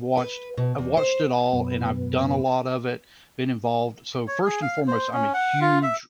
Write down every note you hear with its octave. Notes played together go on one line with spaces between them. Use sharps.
B4
B2
E2
C5
F#2 B2 B3
C#5
G#4
F5
C5
C#4
F#5
F4
E5